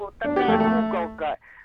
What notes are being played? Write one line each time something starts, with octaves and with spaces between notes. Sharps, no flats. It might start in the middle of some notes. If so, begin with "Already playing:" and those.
D4
G4
A3
A3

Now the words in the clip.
вот такая куколка.